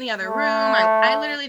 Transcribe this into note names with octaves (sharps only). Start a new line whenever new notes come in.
A3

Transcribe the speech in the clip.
the other room. I I literally